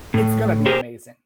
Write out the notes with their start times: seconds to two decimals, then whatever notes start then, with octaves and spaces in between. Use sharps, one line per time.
0.14 A2
0.66 G4 G#4 A#4 C5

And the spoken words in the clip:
it's going to be amazing.